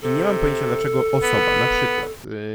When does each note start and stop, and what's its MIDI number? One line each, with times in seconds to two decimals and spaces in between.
0.02 0.82 48
0.02 2.11 69
1.22 2.02 59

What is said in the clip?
I nie mam pojęcia, dlaczego osoba, na przykład, yy,